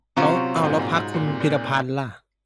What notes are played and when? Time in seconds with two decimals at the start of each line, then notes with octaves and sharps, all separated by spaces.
0.17 C3 F#3 C#4 F4 C5
0.36 C3
0.56 A#2
0.63 G#2
0.79 G#2
0.95 G#2
1.14 A#2
1.28 C3
1.40 A#2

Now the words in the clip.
เขาเอาแล้วพักคุณพิรพันธ์ล่ะ